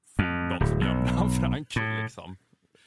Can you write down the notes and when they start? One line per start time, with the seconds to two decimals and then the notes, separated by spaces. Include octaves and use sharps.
0.19 F2
0.60 D1
0.81 B1
1.76 A2